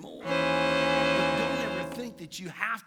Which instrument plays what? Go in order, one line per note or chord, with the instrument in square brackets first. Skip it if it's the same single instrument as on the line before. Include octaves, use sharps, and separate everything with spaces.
[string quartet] D#2 E3 C#4 C5